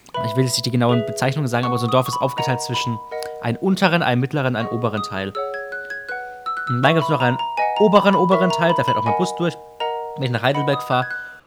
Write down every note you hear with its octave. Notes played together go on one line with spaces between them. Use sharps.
B4 E5 B5
G#4 B4 E5
B4 F#5 C#6
D#6
C#6
B5
A#4 D#5 F#5 A#5
B5
A#4 D#5 F#5
B4 F#5
G#4 D#5 F#5 C#6
D#6
G#4 C#5 F#5 E6
G#6
F#6
G#6
B4 F#5 F#6
E6
F#6
E6
B4 E5 C#6
B5
A#5
A#5
B4 D#5 F#5 G#5
A#5
B5
B5
A#4 E5 C#6
A#5
B5
B5
A#4 D#5 F#5 G#5
A#4 D#5 F#5 A#5
B4 D#5 F#5 B5
D#6
F#6
G#6
F#6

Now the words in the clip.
ich will jetzt nicht die genauen Bezeichnungen sagen, aber unser Dorf ist aufgeteilt zwischen einem unteren, einem mittleren, einem oberen Teil. Und dann gibt es noch einen oberen, oberen Teil, da fährt auch mein Bus durch, wenn ich nach Heidelberg fahre.